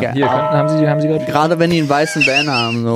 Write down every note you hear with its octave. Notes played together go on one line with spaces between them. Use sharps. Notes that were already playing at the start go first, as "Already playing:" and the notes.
D#5 A5 B5 C6 E6